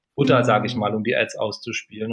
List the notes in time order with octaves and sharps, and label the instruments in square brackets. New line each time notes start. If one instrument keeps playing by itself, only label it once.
[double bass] B2 [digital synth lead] C4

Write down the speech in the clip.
Butter, sage ich mal, um die Ads auszuspielen.